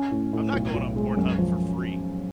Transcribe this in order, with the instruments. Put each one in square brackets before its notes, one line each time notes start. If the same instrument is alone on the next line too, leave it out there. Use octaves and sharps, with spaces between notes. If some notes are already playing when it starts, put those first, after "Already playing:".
Already playing: [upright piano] C#4
A2
A2
B1
B1
G#3
F#2
F3